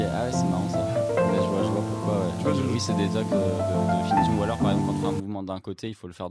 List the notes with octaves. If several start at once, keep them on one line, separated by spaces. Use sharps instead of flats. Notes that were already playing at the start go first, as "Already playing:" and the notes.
Already playing: E2 C3 F5
C3 F3
A2 E5
D5
A#4
F3 A3 C5
A#4
C5
A2 C5
F3 A3
G2 C5
F3 A3
G2 D5
E5
F3 A3
F5
G5
E2 A5
D3 G3 A#3
A#4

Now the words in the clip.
Ah ouais, c'est marrant ça. Ouais. je vois, je vois pourquoi. Ouais. Tu vois, oui, c'est des tocs de, de, de, finition. Ou alors, par exemple, quand tu fais un mouvement d'un côté, il faut le faire